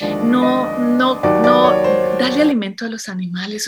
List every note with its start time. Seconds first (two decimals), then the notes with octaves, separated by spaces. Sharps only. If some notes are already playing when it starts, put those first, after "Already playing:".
Already playing: D#2 D3 F3 G#3 D5
0.42 D#5
1.23 D#2 D#3 F#3 D5
1.44 D5
1.64 C#5
1.84 C5